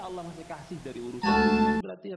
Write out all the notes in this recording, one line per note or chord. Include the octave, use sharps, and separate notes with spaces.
D2 G#3 A3 F#4 G#5 A5